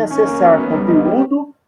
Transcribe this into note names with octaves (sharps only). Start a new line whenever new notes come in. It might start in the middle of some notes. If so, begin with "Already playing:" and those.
Already playing: D#3
C#4
A#3
F#3
B3
G3
D#4
G4